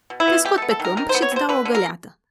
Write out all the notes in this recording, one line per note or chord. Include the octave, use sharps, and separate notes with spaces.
B2
E4
B3
G#3 G4
A4
B3
A4
D#3
A#4
D#3 A#4
C5
B3
C#5
C3 C5
D3 B4
D3
A#4